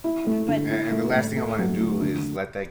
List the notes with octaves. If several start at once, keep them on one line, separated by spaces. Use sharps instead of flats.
E4
A3
D3
E4
A3
A2
A3
F#3
D2
D3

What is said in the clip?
I mean, but And, and the last thing I want to do is let that